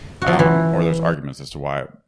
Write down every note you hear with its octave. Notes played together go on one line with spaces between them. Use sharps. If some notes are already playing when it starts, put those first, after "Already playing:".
F#4
F3
F#3
E3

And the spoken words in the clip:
Um, or there's arguments as to why